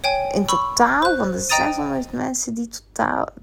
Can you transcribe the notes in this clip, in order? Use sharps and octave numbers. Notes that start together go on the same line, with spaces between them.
C#5 G5 G#5
B5 C#6 E6
C5 F#6
D#5 G5 A#5 D#6 A6 D#7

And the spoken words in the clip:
In totaal van de 600 mensen die, totaal,